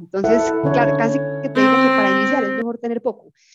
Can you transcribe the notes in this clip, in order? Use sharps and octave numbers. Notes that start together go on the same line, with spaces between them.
E4 A4 F#5
D3 C#4 C#5
C4